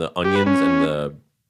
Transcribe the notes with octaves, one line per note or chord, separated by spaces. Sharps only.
G4
B4
C#4